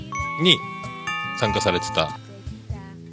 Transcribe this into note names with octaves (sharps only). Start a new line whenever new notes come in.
C#6 C#7
G#5 D#6 A6 D7 F7
A5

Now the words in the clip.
に参加されてた